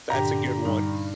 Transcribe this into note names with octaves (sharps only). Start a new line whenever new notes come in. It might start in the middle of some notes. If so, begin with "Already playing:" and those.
G2 A#2 D3 G4 A#5
G2 D#4